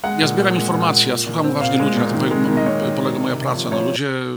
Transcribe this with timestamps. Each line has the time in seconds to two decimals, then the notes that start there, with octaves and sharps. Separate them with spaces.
0.04 G#3 F#5
0.22 A#2
0.39 A#2
0.56 G#3
0.74 A#2
0.92 A#2
1.09 A#2
1.26 A#2
1.44 C4
1.61 A#2 F5
1.79 G#3
1.96 A#2
2.14 D#3
2.31 G#3
2.48 D#3
2.57 D#5
2.66 D#3 C#5
2.84 D#3
3.01 D#3
3.19 C3
3.36 C3
3.54 F3
3.71 F3 C#5